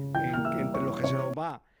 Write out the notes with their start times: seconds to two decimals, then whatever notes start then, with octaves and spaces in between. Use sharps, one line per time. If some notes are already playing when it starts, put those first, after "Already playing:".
Already playing: C#3
0.14 E3 G5 G6
0.33 A#3 F6
0.45 E5 E6
0.60 G3
0.74 C#5 C#6
0.82 E3
1.04 C3 C#5 C#6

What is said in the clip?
en que entre los que se nos va